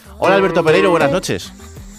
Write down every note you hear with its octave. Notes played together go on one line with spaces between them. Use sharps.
E3
D#3
C#4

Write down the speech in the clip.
hola Alberto Pereiro, buenas noches.